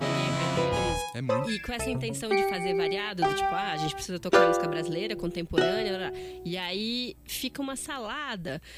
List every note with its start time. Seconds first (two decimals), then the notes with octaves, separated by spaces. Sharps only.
0.01 E2 C#3 E4 D#5
0.32 F2 F3
0.57 B4
0.72 D#1 G#5
1.29 C5 C#5 A5 B5 D#6 E6
1.47 G#6 A6 C7 D7 E7
1.79 C2 A4 E5 D#7 E7
1.95 C3
2.09 C#3
2.31 G4 C#7 D7
3.22 G4 G5
4.33 F4 G4 B4 D5 F5
5.58 F#4 E5